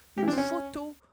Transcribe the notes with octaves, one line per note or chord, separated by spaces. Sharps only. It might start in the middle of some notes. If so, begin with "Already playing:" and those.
G4
E3
D4
C4
C#4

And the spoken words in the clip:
une photo